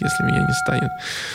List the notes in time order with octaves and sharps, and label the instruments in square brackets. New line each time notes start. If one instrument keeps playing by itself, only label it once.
[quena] F#5 [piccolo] F6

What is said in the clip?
если меня не станет,